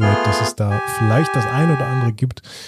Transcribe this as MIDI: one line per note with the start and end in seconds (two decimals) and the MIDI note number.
0.01 0.47 57
0.01 0.47 59
0.01 0.47 65
0.01 0.47 68
0.01 0.47 84
0.01 0.47 89
0.70 2.06 67
0.70 2.06 80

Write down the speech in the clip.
wird, dass es da vielleicht das eine oder andere gibt,